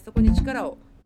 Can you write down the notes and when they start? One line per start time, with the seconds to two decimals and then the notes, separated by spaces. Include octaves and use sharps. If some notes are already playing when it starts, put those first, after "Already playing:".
0.17 A3
0.27 F3
0.37 C#4